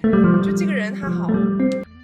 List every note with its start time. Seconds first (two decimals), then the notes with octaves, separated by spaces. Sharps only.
0.04 A3
0.13 G3
0.24 F3
0.34 G3
1.03 G3
1.07 F3
1.29 A3
1.34 G3
1.60 C4